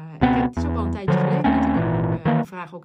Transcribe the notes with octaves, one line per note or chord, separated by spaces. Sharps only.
C#2 B2 B3 C4
E2
D3 F3 F#3
D#2 A3 C4 C#4
G#1 F2 A#2 E3
D#3 E3 A#3